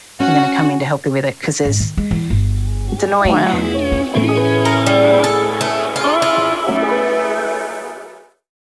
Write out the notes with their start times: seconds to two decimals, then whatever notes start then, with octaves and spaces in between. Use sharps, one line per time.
0.20 C#4 F#4
1.65 G#2
1.80 D#3
1.97 G#3
2.11 E2
2.30 G1
3.25 A3
3.92 C4
4.65 A#4
4.86 G3
5.24 A4
5.61 A3
5.96 F4
6.22 F4